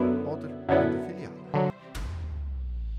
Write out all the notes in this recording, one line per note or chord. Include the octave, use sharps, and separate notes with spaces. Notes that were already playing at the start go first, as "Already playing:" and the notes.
Already playing: F#2 D3 F#3 B3 E4
F#2 D3 F#3 B3 E4
D3 F#3